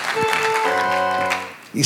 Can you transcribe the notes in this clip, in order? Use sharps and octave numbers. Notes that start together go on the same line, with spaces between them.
A4
F#2 C#4 C5 F#5 B5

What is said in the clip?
Y